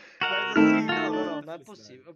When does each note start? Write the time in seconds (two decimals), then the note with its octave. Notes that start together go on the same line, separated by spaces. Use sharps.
0.21 F#4 A#4 F#5
0.56 D#3 A3 C4 D#4 E4 F6
0.89 F4 F#4
1.13 D4